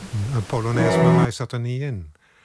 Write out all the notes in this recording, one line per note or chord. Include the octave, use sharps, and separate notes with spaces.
F#2 E3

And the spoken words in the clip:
een Polonaise met mij zat er niet in.